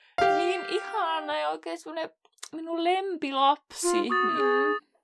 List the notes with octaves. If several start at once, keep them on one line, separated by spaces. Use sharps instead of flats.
G4 F5
F4
F#4 C#6 D#6 A6
G#4